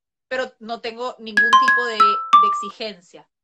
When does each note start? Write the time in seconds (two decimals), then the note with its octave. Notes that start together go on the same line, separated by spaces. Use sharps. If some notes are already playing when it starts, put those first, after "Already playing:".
1.37 G#6
1.53 C6
1.68 G#6
2.00 E6
2.33 D6